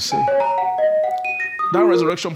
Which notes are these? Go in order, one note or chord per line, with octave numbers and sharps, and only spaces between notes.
G#5
C#5
A#5
F#5
D#5
F#5
D#7
A#6
D#6
F4
A#4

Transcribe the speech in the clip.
say. That resurrection